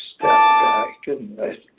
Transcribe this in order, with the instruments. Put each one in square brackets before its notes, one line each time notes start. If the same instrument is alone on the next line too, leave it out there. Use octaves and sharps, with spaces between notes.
[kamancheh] A5 D6